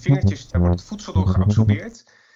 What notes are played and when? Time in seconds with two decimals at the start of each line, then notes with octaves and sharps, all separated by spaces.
0.09 C#3
0.23 G2
0.55 F2
1.16 F#2
1.26 F#2
1.36 F#2
1.46 G#2
1.57 A2
1.67 G#2